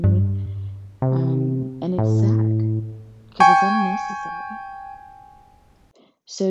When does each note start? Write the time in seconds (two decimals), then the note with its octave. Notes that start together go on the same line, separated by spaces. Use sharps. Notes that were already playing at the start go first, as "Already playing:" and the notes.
0.04 G2
1.02 C3
1.98 A2
3.40 G5 G#5 C#6